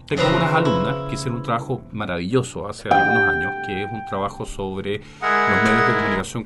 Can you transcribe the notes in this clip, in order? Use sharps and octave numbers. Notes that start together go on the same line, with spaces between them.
F2 C#3 C4 B4 E5 A#5
E4
G5
G#3 E4 G#4 A#4 F#5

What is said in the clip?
tengo Así unas es. alumnas que hicieron un trabajo maravilloso hace algunos años, que es un trabajo sobre los medios de comunicación